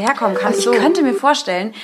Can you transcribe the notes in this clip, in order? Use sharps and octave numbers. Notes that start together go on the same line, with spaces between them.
D5
B4
B4
G4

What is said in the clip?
herkommen kann. So. Ich könnte mir vorstellen,